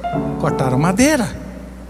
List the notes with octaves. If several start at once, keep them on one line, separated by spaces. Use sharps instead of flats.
F5
D2 C#3 F#3 A3 E5
D2 C#3 F#3 A3 A4